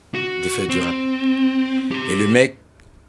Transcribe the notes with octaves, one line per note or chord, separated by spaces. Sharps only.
F#4
C4
G4 C6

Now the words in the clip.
de faire du rap. Et le mec,